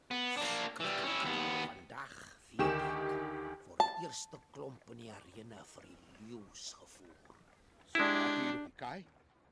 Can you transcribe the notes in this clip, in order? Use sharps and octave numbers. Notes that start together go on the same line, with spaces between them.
B3
A#3 D4
E3 G3
C#4 E4
D#2 B3
D2 D#3 G4 G#4 C#6 E7
A5
G#3 D4 E4 G4